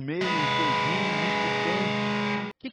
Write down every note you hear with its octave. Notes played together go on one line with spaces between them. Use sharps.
G#3 B4